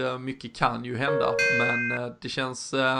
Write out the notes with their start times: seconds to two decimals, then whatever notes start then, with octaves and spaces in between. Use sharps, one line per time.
1.08 A#4 C#5
1.39 G6 C7 D#7